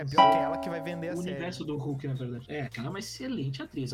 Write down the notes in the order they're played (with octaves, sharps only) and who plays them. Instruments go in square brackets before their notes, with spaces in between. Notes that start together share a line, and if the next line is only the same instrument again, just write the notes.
[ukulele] C#4 E5 G5 B5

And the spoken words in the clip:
É, pior que ela que vai vender a o série. universo do Hulk, na verdade. É, ela é uma excelente atriz.